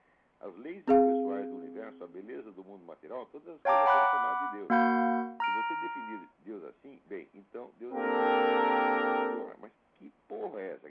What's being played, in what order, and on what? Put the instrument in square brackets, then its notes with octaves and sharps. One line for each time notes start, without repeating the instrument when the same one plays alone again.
[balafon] C4 G#4 F5
[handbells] C#5 F5 G5 A5 A#5 D6
F#5 B5 D6 F#6
A#3 F#4 F5 F#5 B5 G6
A#5 F6 D7
[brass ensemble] A#3 C4 D4 G4 A4 A#4